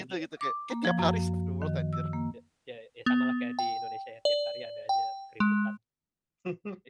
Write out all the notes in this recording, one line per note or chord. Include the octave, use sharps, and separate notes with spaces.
D6
A#3
F3
F#2
D#3
E6
A#3
B3
G5
D5
G5
G#3